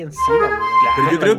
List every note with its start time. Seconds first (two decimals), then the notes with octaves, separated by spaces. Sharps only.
0.18 C6
0.28 A#4
0.39 G#4
0.49 G#4
0.59 C6